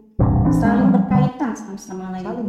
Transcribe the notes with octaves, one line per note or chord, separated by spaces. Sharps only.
D#1 A1 G2 C3
A#1 E3 C4 D4
G#3 C#4
F3 G3
D3 G3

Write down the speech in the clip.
Saling berkaitan sama sama lain, Saling.